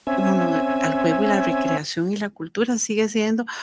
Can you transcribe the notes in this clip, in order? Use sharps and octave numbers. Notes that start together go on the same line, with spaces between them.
C4 C#4 E5 G#5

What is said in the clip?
uno al juego y la recreación y la cultura sigue siendo